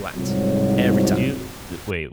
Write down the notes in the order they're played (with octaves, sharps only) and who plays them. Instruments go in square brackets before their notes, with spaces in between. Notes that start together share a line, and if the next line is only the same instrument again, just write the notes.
[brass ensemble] C2 F2 G#2 F#3